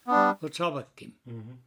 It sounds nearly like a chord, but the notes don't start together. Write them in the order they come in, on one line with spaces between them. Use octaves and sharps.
B3 D4 G3